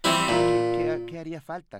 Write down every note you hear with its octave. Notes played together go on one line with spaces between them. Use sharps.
E3 G3 C4 E4
A#2